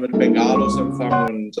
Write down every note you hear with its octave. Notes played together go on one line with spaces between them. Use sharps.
G3 A3 A#3 D4 E4
A#3
C#2 C#6
C#3
C#5 F#5 C6 F#6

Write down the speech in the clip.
mit Bengalos empfangen und